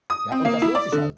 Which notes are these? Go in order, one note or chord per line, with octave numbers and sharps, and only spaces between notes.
D#6
C4
A#3
E4
D5
D3